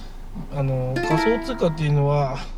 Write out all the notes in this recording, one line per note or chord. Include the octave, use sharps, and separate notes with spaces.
F4
A4
E4
A#4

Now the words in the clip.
あの仮想通貨っていうのは